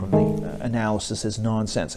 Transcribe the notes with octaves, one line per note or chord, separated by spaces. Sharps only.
D#3 G#3 A3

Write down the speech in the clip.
from the uh, analysis is nonsense.